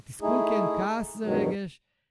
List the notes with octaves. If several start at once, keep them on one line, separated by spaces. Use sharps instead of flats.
A3 D#4 E4 G#4
E2 G2 B2 D#3 F#3